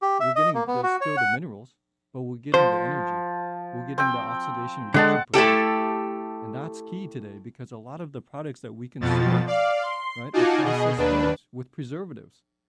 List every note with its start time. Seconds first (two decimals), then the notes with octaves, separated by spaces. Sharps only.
0.02 G4
0.20 E5
0.36 D#5
0.55 A#3
0.67 B3
0.83 F#4
1.01 C#5
1.17 F#5
2.54 F3 C5
3.98 C4 G5
4.94 D3 G#3 F#5 A5
5.34 A3 E4 G4 A4
9.01 F2 B2 F3 A6
9.47 D5 F5
9.83 C6
10.33 D#4 F4 F#4 G#5 A5 D6
10.63 B2 G#4 D#5
10.97 D#2 D4 B4